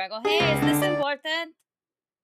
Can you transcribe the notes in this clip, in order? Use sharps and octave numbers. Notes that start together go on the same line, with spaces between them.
G#4
C#2
D3
D5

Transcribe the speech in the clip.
I go, hey, is this important?